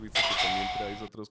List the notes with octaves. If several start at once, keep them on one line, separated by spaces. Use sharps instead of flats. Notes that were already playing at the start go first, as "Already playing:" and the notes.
F5
B5
C#6
F#5